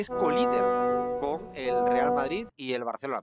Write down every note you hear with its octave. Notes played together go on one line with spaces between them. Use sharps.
F#2 B2 E3 G3 B3
D2 D3 G3
G2 D3 G3
A#2 F#3
D2 B2 D3 G3 B3
F#2 C#3 G3